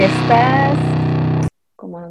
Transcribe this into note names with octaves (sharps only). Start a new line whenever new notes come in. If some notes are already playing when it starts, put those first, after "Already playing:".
B2 D#3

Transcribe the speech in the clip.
estás, como